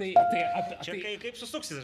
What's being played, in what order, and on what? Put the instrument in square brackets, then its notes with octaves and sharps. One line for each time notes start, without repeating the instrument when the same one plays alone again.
[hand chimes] F5